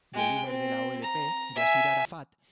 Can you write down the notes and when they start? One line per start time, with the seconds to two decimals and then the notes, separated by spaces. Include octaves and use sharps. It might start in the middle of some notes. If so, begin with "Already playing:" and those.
0.14 G#3 G5
0.46 C4
1.02 A#5
1.56 E5 G#5